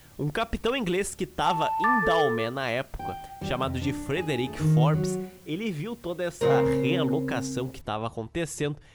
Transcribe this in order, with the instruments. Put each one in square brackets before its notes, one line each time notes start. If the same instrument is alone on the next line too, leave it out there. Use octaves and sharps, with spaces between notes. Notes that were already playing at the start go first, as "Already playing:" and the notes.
[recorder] A5
[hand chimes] D6 A6
[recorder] A4
[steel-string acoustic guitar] G5
G3
F2
D4
G#4
A3
D#3
F#3
[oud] C#3 C4 A#4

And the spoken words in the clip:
Um capitão inglês que estava em Dalmé na época, chamado de Frederick Forbes, ele viu toda essa realocação que estava acontecendo,